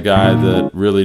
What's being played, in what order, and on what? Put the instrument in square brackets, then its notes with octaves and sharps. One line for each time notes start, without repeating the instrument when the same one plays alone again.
[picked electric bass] G#2
[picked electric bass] A#2 [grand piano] D#3
[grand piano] G#3 C#4 F4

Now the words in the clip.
guy that really